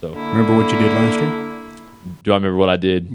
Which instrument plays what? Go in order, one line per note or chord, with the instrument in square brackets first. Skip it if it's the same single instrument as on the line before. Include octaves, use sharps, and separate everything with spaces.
[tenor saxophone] D3 [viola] A#3 E4